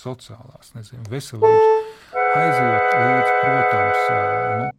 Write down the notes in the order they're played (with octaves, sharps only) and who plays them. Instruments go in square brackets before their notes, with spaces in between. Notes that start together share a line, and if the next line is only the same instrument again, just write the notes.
[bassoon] A4
[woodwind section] G#4 B4 C5 D#5 E5 F#5